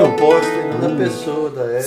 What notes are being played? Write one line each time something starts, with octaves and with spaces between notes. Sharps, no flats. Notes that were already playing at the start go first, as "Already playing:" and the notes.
B3 A4
B3 A4
B4
E3 D#4
E3
B3
B3
A3
A3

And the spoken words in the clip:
proposta e não da Hum. pessoa, da ética.